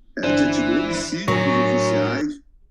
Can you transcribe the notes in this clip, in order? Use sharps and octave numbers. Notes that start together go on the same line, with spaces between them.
G1 E3 D4 C5
A2 F#3 D4 A#4 G#5 C#6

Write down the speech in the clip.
tinha tido homicídio dos oficiais,